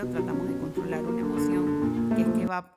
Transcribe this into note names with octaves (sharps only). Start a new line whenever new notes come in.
B2
F#3
C#4
C#4
C#4
F#3
A#3
A#3
D3
D3
D3
D3
A#2
A#2
A3
F3